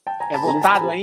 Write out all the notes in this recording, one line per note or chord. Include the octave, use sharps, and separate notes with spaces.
G5 A5
G#5 A#5
A5 B5
G#5 A#5
G5 A5
B5
G#5 A#5